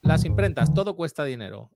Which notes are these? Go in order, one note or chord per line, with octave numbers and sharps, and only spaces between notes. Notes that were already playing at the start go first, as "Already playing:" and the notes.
C#2 A#2 D#3 F#3
D#2 G#2
D1 D3 E3